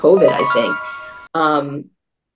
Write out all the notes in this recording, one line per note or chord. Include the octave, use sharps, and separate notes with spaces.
D#5
B5
C#6
F6